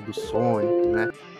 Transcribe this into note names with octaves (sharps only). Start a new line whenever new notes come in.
A4
C5
F4
F#6